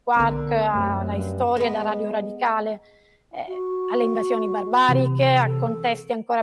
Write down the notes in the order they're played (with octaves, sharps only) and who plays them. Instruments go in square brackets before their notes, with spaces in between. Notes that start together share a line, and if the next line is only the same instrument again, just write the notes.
[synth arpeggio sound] B1 B3 [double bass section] D3 [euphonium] A#4
[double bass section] F#2 [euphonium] C3 [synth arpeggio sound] A3
[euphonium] G2
[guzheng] G#3 B3
[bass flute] F#4
[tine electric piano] C3 E3
[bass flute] A4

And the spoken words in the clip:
Quark a Rai Storia, da Radio Radicale eh, alle invasioni barbariche, a contesti ancora